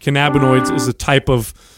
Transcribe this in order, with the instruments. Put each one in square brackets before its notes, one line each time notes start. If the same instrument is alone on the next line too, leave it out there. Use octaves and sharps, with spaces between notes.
[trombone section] G3 C4 D4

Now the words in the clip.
Cannabinoids is a type of